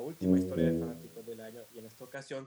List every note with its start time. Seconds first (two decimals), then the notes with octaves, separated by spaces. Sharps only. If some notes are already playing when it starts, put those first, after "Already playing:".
0.22 F#2
0.56 E2